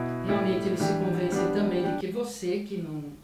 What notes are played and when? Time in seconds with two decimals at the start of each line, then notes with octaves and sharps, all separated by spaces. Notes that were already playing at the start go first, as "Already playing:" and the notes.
Already playing: B2 B3 E4
0.28 A2 G3 E4
0.80 E3 G3 D4 G4
1.32 G3 B3 D4 G4
1.84 G3 D4 G4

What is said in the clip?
Realmente eles se convencem também de que você, que não,